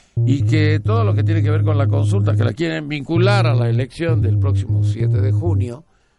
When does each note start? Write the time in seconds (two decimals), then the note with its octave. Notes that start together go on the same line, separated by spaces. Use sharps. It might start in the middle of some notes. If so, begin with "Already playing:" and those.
0.17 A#2
0.40 G#2
0.48 A#2
0.56 G#2
0.85 G#2
3.16 A#2
4.08 A#2
4.14 G#2
4.22 G2
4.29 G#2
4.38 G2
4.69 G#2
5.00 A#2
5.16 G2
5.23 G#2
5.46 G2